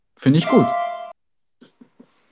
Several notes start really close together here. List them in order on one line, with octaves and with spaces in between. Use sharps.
F5 D6 E5 C6